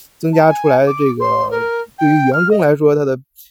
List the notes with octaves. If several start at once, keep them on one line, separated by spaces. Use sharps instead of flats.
A5
G#5
D6
C6
A#4
G5
F6
D#5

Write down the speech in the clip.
增加出来这个对于员工来说，它的